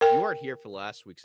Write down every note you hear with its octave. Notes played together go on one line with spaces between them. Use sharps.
A#4 G5